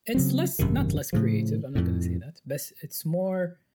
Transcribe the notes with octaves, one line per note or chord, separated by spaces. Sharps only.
C#3 F#3 C4
G#1 F#2 C3 D#3
A2 C#3 F3
F2 A2